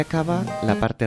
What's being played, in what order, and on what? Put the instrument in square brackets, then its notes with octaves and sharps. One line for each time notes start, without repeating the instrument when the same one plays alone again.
[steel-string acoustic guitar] D2
[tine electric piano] B2 A3
[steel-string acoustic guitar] C5 [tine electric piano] D#5 G5
[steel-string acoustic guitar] G#3